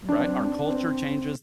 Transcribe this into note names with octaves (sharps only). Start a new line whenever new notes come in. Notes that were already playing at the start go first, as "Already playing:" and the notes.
D4
C4
D4
C4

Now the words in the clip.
mm-hmm. right? Our culture changes.